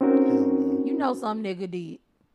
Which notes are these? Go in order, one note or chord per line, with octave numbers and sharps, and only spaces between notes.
C4 C#4 D#4 F#4 A#4